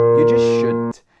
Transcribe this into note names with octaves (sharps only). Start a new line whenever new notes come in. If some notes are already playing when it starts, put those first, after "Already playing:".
Already playing: A#2